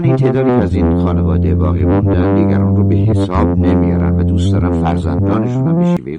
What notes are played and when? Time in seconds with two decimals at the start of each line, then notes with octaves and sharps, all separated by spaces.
0.05 C3
0.19 C3
0.35 C3
0.49 B2
0.60 F2
0.71 F2
0.82 E2
0.93 F2
1.81 F2
1.92 G2
2.03 G2
2.14 F2
2.24 G2
3.05 A2
3.12 G2
3.35 E2
3.46 F2
3.57 F2
4.45 G2
4.59 F2
4.74 E2
4.89 F2
5.04 F2
5.19 G2
5.33 A2
5.44 B2
5.55 C3
5.66 E3
5.77 F3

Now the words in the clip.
این تعدادی که از این خانواده باقی موندن دیگران رو به حساب نمیارن و دوست دارن فرزندانشون هم به شیوه